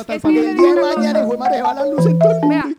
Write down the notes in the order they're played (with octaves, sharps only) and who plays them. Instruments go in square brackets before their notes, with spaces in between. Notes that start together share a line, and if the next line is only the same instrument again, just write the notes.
[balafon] D#4
F4
C#5
A3
D#5
F#5
A5
C#5
E3
E5
D4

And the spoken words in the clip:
a tal el día de mañana, hijo de madre, va la luz en todo el mundo.